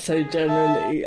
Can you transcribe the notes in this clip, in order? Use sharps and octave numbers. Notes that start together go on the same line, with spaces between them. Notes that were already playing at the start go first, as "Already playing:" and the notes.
G#4
E5 A5